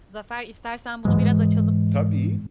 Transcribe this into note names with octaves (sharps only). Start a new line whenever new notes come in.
G#2 E3 G#3